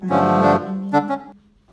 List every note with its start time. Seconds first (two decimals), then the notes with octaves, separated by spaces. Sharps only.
0.10 G2 D3 F3 A3 C#4
0.43 D3 D4
0.93 D3 D4
1.09 C#4